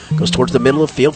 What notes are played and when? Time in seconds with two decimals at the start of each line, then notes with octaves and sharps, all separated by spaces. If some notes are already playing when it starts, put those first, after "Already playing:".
0.11 D#3
0.20 F3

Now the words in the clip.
Goes towards the middle of the field.